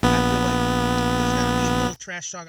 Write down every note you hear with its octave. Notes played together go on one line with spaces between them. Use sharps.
A#1 B3